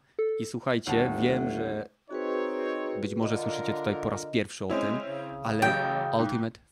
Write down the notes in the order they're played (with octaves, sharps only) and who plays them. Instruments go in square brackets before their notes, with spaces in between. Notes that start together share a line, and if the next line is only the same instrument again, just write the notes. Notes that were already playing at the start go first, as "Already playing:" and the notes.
[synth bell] A4
[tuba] G1 [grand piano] D#2 A5 [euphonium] A3 [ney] F#5
[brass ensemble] C4 D#4 C#5 [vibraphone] F#4 G#4 B4
[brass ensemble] D3 F4 A#4 [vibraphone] D#5
[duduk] G#3 [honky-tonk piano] C4 C#4 E4
[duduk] C#3
[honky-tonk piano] A1 F#3 G4 [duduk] C#3 [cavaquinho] G5
[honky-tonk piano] G#2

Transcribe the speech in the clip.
I słuchajcie, wiem, że być może słyszycie tutaj po raz pierwszy o tym, ale Ultimate